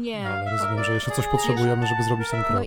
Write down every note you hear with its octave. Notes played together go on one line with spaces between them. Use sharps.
F5
E5
A#4
D5
G#4
A#5
F#5
A5
A#4
E5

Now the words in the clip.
Nie. Ale rozumiem, że jeszcze coś potrzebujemy, żeby zrobić ten krok.